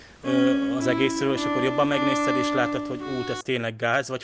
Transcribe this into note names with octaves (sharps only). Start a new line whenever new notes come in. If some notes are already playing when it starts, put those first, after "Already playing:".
C#4
E4
D4
D4
F#4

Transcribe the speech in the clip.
uh, az egészről, és akkor jobban megnézted, és láttad, hogy út, ez tényleg gáz, vagy